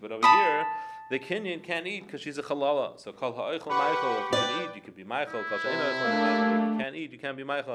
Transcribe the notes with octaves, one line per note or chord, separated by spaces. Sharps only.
A5 B5 D#6
G4 B4 F#5 B5 C#6
B4 D5 G5
E4
C3
A3 A#3 D4 G4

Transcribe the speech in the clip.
But over here, the kinyan can't eat because she's a halala. So ha'oichel Michael, if you can eat, you could be Michael. Kol but if you can't eat, you can't be Michael.